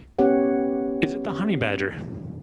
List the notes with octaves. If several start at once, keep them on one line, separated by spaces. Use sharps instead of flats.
B3 C#4 G4 C#5 F#5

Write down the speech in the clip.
Is it the honey badger?